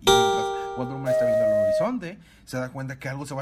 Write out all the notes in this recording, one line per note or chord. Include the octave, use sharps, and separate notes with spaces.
G4 A#4
D#5